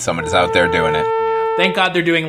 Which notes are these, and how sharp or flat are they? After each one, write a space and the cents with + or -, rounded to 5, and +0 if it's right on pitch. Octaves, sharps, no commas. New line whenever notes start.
A4 +30